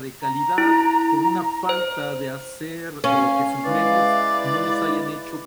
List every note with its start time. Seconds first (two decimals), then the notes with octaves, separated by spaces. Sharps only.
0.22 A#5
0.58 E4
1.69 C5
3.04 C#4 F5
3.65 G#3 E4 B4 D5